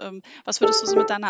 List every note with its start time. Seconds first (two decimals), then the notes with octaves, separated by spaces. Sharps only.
0.63 A4
0.87 G4
0.96 A4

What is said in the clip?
ähm, was würdest du so mit deiner